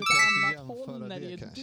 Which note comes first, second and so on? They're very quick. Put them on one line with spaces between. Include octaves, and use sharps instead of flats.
D6 E6 C#7 E7 B6